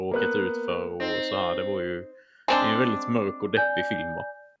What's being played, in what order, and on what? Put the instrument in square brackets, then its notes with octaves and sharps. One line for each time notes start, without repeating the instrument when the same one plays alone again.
[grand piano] A#3 B3 F#6
[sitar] C4 [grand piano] D#4
[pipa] G#3 C4 D4
[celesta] D5 G#5 G6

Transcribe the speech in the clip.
råkat ut för och så här. Det var ju en väldigt mörk och deppig film va.